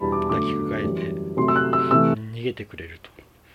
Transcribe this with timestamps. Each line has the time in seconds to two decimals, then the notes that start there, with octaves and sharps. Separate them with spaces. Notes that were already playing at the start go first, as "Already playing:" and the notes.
Already playing: E2 B2 G3 D4 A5 B5
0.12 D6
0.29 F#2 D3 F#3 A3 D6
0.83 F#2 E3 G3
1.37 C3 F#3 A3 C6
1.48 E6
1.56 F#6
1.73 E6
1.91 C3 E3 A3 E6